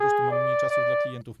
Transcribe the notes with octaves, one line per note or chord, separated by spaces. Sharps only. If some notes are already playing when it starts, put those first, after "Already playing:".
Already playing: G#4
D5
D5